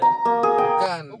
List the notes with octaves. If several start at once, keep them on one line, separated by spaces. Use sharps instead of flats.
A#5
A#3
G#4
G5